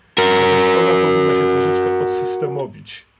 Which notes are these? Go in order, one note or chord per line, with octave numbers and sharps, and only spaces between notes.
F#4 A#4